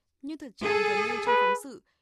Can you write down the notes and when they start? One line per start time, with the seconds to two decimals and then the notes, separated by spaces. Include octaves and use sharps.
0.62 G#4 A4
1.27 B4